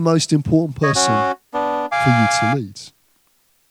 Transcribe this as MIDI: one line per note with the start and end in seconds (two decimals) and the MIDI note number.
0.83 0.92 73
0.83 0.92 75
0.95 1.32 61
0.95 1.32 66
1.54 1.86 59
1.54 1.86 62
1.92 2.52 77
1.92 2.52 80
1.92 2.52 86